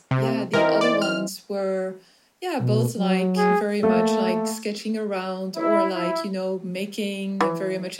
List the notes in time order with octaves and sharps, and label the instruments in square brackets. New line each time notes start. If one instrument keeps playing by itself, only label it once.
[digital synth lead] C3
[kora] E3 C4 D#4 [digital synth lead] A#4
[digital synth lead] D5
F6
[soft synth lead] B2
F#3
[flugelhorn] G#4
[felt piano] A3 A#3 A4
[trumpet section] E4
E4
[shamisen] E3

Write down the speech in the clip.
yeah, the other ones were, yeah, both like very much like sketching around or like, you know, making very much